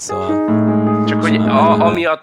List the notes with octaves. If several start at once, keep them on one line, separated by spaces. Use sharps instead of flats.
G#4
D#4
A2
G#3
G#4
D#4
A2
G#3
G#4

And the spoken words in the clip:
szóval... Csak hogy a, amiatt,